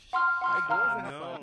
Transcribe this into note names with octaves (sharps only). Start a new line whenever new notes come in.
F#5 C6 F6
F#5 C6 F6
F5 A#5 F6